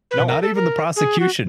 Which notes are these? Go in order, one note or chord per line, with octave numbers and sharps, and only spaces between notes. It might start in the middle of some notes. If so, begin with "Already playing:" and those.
B4
A#4
A4
A#4
G#4
F#4